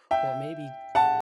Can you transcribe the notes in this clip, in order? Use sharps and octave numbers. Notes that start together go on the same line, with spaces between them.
E5 G5
F#5 A5